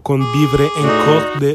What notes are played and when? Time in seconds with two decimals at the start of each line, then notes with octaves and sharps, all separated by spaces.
0.20 G#4 D6
0.82 A2 D#4 F#4 D5